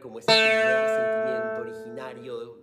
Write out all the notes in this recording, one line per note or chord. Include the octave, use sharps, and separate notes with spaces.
A3